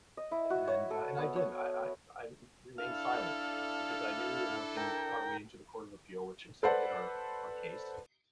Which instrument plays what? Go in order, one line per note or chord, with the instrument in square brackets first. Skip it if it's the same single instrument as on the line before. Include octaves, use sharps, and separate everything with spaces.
[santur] D#5
E4
F#4
C#5
A4
B3
C#5
[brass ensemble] D4 E4 A4 [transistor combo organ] F5
[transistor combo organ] A#4 G5
[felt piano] A4 B4 C5 D5 F#5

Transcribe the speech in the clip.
And uh, and I didn't. I, I I remained silent because I knew we were working our way into the Court of Appeal, which accepted our, our case.